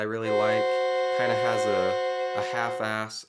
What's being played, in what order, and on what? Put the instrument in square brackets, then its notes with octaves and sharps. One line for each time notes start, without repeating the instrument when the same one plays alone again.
[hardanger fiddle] F#4 C5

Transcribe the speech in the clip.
I really like kind of has a, a half ass